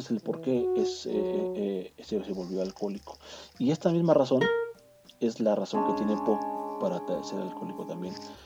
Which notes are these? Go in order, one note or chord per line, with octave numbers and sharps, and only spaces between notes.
E3
F#4
F#3
A#4
G#3 C#4 D4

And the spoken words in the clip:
es el por qué es, eh, eh, eh, se, volvió alcohólico. Y esta misma razón es la razón que tiene Poe para ser alcohólico también.